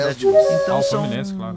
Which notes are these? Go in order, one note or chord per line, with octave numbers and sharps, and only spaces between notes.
G4
D#5
C#5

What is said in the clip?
É duas. Então ah, são, claro.